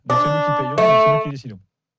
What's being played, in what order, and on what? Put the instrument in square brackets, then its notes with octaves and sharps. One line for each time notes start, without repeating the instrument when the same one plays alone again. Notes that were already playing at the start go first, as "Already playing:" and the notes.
[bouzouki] D4
A3